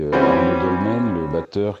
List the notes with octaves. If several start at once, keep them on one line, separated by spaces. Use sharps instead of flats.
E3 G3 C4 C#4 F#4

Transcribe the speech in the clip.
euh, Arnaud Dolmen, le batteur